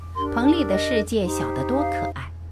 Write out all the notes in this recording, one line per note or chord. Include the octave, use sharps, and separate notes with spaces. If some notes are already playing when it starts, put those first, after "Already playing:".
D4 G4 A#4 C6
A5
D#5
D#4 G4 C5
F5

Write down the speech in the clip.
棚里的世界小得多可爱，